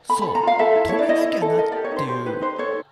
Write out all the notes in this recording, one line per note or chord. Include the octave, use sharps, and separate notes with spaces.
A4 B5
B5
A4
A#5
F4 F5
A4 E5
E4
E4 C#5
D5
E4 D#5
E4
A4
A#4 D#5
D5
G4
C#5
D#4 C5
G4 C5
G4 B4
D#4 C5
A4 C#5